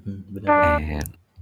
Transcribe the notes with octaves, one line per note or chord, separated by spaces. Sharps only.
D4